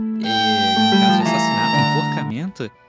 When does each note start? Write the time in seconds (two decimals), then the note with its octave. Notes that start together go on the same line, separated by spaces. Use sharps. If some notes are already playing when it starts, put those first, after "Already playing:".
Already playing: A3
0.26 G5
0.76 A3
0.92 G3
1.09 F3
1.24 E3 A#5
1.73 D3